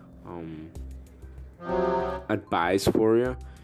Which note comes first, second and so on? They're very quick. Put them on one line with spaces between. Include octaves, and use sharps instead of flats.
F3 C3 F#3